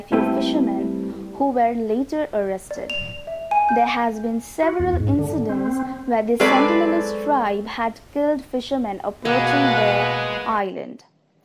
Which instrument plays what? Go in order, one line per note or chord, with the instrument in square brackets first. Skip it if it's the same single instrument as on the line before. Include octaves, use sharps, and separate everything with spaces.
[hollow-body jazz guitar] G3 A3 C4 E4 B4 G5
[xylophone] D5
F7
E5
G#5
G6
[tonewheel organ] F#4
E2
G#2
D3
C4
[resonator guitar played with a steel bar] F#3 G#3 C4 A4 B4 D5
[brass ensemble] B2 B4 [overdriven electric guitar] G#3 [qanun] A#3 [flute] F#5